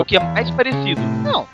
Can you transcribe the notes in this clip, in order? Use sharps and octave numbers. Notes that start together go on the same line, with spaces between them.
E2 F5
C#3
A2 C3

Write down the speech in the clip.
o que é mais parecido. Não,